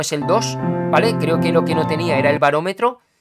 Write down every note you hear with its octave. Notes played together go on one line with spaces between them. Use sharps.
C3 A5
F3 C4
C3
F3 C4
A#2 A5
A5
G3 C4 A5